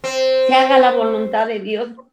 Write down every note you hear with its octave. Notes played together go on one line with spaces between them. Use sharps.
C4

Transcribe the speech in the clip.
se haga la voluntad de Dios